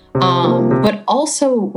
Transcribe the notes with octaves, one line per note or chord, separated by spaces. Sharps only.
C3
F3 A#3
C3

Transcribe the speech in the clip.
um, but also